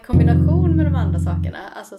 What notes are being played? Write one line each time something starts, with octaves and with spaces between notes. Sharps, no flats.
F2 C3 D#3